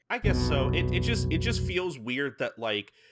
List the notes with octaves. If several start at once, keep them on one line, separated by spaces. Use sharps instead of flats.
F1 B1 B2